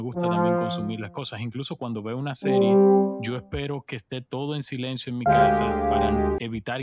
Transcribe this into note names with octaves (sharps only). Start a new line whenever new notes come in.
F3
G3 C4 G4
D2 G#3 G4 F5